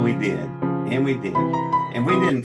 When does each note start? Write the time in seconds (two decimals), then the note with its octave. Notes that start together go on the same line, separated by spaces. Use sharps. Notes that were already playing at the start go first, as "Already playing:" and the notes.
Already playing: C#3 F3
0.62 C#3 F3
1.35 C3 E3 B5
1.53 A#5
1.72 B5
2.09 C3 E3 D#6